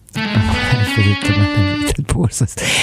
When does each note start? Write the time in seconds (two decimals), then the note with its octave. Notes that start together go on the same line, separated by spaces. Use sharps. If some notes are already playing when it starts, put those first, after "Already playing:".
0.17 A3
0.26 G#3
0.35 A3
0.52 B3
0.88 C#4
1.23 D4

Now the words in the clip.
elfelejtettem a nevét, borzaszt.